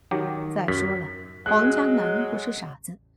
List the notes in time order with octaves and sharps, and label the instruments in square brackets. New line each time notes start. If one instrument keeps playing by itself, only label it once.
[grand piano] D#3 [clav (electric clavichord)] F#3 G4
[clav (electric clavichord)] F#2 [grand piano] B6
[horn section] F#3 G#3 [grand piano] F#6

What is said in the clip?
再说了，黄家南不是傻子，